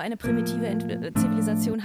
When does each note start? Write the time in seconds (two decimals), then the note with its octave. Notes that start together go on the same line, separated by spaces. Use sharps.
0.24 A2 F3 A#3
1.15 A2 F3 A3 D4